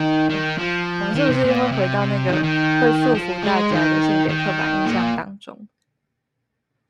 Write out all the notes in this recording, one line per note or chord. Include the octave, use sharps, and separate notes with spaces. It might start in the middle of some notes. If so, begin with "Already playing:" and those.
Already playing: D#3
D#3
F3
D#3
C3
A#2
C3
D#3
D#3
F3
G#3
D#3
D#3
A#2